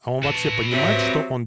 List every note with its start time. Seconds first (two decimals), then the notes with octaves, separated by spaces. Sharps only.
0.23 B4 A5
0.71 C3 F#3 C4 E5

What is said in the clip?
а он вообще понимает, что он